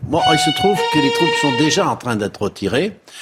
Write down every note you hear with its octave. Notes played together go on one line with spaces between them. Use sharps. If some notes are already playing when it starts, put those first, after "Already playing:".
F#5
A#4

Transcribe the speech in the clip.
Bon, il se trouve que les troupes sont déjà en train d'être retirées